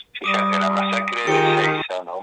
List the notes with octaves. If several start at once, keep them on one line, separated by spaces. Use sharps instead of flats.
G3 D6 D#6 A#6
D#3 F4 G4 G#4 C#7 D#7